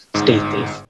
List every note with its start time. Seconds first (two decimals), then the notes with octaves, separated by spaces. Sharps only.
0.14 G1 G#2 D#4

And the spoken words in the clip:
Stay safe.